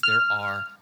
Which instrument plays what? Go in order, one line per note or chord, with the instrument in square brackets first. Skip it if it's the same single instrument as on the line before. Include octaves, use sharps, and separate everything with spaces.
[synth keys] F6